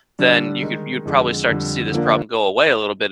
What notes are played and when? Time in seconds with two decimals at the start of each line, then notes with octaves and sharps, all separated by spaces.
0.19 D3 G3 D4
0.62 D#3 G#3 D#4
1.05 F2 D3 G#3
1.49 F2 D3 G3
1.92 D3 F3 A#3 D4